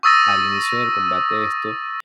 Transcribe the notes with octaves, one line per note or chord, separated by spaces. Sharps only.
C#6 D#6 E6 A6 A#6 D#7